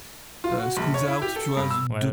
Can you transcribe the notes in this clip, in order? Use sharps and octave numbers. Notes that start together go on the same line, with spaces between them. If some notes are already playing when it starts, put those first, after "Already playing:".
F4
F#4
A#1
C#5
E4
G4
A4
G2
E6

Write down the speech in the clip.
euh, Schools Out, tu vois, deux, ouais.